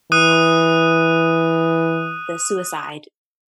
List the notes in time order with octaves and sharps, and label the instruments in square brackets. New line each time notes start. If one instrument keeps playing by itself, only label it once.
[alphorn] E3 [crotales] D#6 F#6 D#7